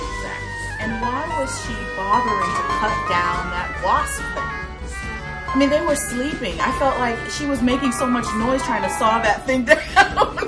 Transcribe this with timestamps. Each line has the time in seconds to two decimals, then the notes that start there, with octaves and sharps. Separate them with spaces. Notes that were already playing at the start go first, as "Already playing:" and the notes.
Already playing: C6
0.09 B5
0.28 B5
0.46 A#5
0.70 G#5
0.75 A5
0.90 G5
1.02 G#5 B5
1.10 D5
1.16 D#5
1.30 E5 A#5
1.45 F5
1.58 D#5
2.13 B5
2.28 C6
2.42 D6
2.55 C#6
2.61 C#5
2.69 D5 C6
2.88 D5 C6
3.06 D#5 D#6
3.25 E5 C#6
3.35 F#5
3.44 F5
3.62 E5
3.74 D5
3.81 D#5
3.99 C#5
4.19 A#4
4.36 A#4 C#6
4.50 G#4
4.92 G4
5.21 G#4
5.48 G#4 C6
6.59 D#4 C6
6.69 D4
6.79 C#4
6.89 D4
7.71 C#4 C#6
7.85 D6
7.99 D#6
8.13 D6
8.26 D4 C6
8.55 E4
8.61 B5
8.67 D#4 A#5
8.75 A5
8.79 E4 G#5
9.10 G5